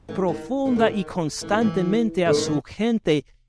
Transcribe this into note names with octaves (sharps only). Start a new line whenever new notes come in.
E3
D#3
D#3
D3
D#3
E3
D#3
E3
D3
D#3
E3